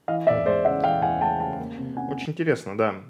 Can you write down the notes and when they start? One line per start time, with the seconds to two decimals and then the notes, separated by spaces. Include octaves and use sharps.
0.08 E3 D#5 F5
0.27 E2 D5 E5
0.46 G#3 C5 D5
0.64 C#3 E5 F#5
0.84 E3 F5 G5
1.02 E2 F#5 G#5
1.21 G#3 G5 A5
1.40 C#3 G5 A5
1.59 A#3
1.78 C3
1.97 C#4 F#5 G#5